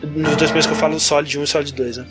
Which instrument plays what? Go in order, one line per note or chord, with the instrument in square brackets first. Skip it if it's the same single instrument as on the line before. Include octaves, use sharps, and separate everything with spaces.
[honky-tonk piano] F#1 B1 [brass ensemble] A3